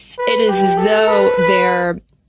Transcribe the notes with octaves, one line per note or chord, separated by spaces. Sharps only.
B4
G4
A4
B4
B4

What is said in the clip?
It is as though their